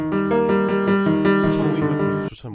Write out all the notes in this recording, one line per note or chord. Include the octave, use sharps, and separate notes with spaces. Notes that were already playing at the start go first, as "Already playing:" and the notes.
Already playing: D#3
G3
A#3
G3
G3
G3
D#3
G3
D#3
D3
D3
G3